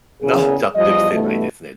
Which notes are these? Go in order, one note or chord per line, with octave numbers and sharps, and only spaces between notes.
E2 C#3 A#3 G#4
E2 F3 G3 D#5
G2 B2 E3 A3